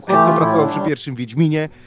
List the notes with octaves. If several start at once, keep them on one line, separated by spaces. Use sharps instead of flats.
E3 A3 G4
F4
A2 E4
D4
G3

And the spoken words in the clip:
Chłop, co pracował przy pierwszym Wiedźminie,